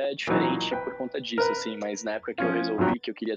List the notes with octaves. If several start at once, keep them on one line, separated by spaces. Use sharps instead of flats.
A#2 E3 F#3 D#4
B4 G5
A#4 B4
F3 C#4 F4
G#1 G2 F3 F#3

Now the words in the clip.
é diferente por conta disso, assim, mas na época que eu resolvi que eu queria